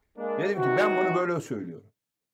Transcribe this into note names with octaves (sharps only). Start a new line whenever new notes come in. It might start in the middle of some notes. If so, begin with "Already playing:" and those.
G#3 A#3 D4
C3 E3 F#3 D#4 F#4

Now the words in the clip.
Dedim ki ben bunu böyle söylüyorum.